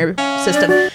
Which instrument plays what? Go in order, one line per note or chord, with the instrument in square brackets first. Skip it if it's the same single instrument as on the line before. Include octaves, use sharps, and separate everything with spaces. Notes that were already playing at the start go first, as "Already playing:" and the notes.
[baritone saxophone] C#4 [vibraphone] E5 F5 C#6
[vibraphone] D4 [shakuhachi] D5
[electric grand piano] F#4 [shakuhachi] D5